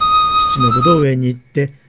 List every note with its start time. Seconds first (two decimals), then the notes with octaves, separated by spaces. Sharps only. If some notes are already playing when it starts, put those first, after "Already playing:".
Already playing: D#6
0.59 D#6
0.70 E6
0.81 D#6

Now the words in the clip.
父の武道園に行って、